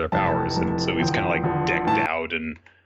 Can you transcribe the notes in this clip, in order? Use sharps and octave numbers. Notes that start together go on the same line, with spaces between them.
F1 F2 C3 E3 A5
F1 F2 C3 E3
E2 D3 F3 G5
E2 D3 F3
A2 E3 A5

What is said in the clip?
their powers. And so he's kind of like decked out and,